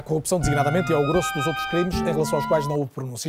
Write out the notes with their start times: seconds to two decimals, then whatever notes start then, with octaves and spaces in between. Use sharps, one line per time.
0.43 B2 D#3 F5 F#5
0.82 D#6
1.14 E4 G5
1.93 D3 A3 G4 A4
2.25 F5 B5